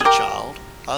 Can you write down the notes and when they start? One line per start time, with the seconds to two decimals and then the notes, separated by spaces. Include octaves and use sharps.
0.01 G#4
0.05 G4 A#4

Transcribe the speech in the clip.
a child. I